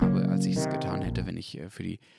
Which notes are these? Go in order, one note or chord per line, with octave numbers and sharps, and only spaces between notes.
C#3 F#3 A#3 C#4
C3 D#3
A#1